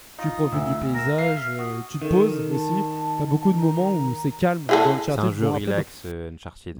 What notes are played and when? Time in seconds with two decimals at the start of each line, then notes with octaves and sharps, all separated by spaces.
0.19 D#4 F4 D#5 D#6
0.52 D2 E6
0.94 A#4 E6 A#6
1.18 F5 C7
1.36 E5 F6
1.59 F#4 D#6
2.02 D#3 A4
2.51 A5
3.57 A#5
4.69 E4 G#4 A4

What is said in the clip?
tu profites du paysage, euh, tu te poses aussi. Tu as beaucoup de moments où c'est calme dans Uncharted. C'est un jeu relax, Uncharted.